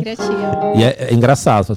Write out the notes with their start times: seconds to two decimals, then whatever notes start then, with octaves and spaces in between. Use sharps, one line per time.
0.19 G2 F4 G#4
0.41 D#3
0.61 G#3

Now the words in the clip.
criativo. E é, é engraçado.